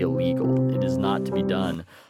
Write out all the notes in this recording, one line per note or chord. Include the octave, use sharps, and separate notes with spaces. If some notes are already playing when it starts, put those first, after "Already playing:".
Already playing: C3
C4
C3
C4
G3
G3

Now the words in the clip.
illegal. It is not to be done